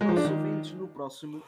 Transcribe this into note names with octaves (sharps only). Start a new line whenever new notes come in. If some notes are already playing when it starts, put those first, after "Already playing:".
G#3
F3
D4
D#3